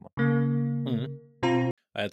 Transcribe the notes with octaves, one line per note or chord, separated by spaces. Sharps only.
C#3 A#3
B2 C4 F4 A#5